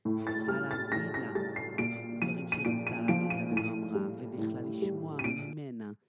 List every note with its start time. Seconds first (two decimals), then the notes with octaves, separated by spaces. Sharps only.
0.05 A2
0.27 A6
0.48 G3 F6
0.71 A6
0.92 A2 A#6
1.14 A#6
1.35 G3 A6
1.56 C7
1.78 A#2 D7
2.22 F3 D#7
2.52 D#7
2.65 A#2 D7
2.87 D#7
3.08 F3 D7
3.30 D#7
3.51 A2
3.57 D#7
3.95 G3
4.38 A2
4.82 G3
5.19 D#7
5.24 A#2 D7